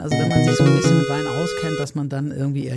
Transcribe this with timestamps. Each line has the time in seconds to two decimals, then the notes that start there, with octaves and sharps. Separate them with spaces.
0.11 A#2 C#3 D#5 F#5
0.30 D#5 F#5
0.35 B2 D#3
0.47 G#4 B4
0.59 C#3 E3
0.66 F#4 A#4
0.84 C#3 E3 G#4 B4